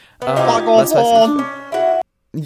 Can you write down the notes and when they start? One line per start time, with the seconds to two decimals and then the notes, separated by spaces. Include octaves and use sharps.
0.22 B3
0.36 D#4 F4 G4 G#5
1.15 D4
1.39 C#4
1.72 E4 F#4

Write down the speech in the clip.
äh, was weiß ich.